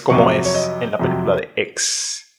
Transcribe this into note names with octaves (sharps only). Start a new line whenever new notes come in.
F2 C3 F#3 C#6
C#5
D#5
F2 C3 F#3